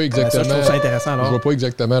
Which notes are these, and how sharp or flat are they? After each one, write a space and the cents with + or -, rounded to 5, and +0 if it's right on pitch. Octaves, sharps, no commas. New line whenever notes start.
D5 +10
D5 -30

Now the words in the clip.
exactement. je trouve ça intéressant. Alors. Je vois pas exactement